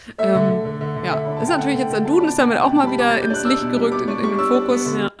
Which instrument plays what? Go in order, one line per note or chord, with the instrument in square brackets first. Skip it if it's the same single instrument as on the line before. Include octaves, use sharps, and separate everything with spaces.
[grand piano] A3 E5
D3
D3
D3
D3
D3
D3 E5
D4 B5
A5
D3 G5
A3 F#5
D3
G5
D3
B2 A5
B5
A5
D4
A5
B2 F#5
B2 G5
B2 G5
A5
G3 B5
B2 D6
B2 A6
G6
D4 F#6
D4 E6
B2
G3
B3 D6
D4 C#6
G3 C#6
D4 E6
D4
B3
D3